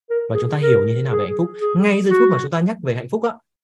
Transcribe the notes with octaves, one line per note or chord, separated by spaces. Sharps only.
A#4
G#4
A#4
G#4
G#4
F#4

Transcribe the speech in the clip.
Và chúng ta hiểu như thế nào về hạnh phúc? Ngay giây phút mà chúng ta nhắc về hạnh phúc á,